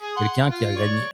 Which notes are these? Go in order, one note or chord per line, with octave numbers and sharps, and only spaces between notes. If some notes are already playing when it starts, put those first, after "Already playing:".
G#4
F#5 C6
F4
C#5 D5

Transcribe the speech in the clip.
quelqu'un qui a gagné.